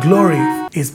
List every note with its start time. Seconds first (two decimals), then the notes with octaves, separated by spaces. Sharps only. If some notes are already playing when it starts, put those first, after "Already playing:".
Already playing: F#4
0.12 E4
0.35 D#4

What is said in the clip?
glory is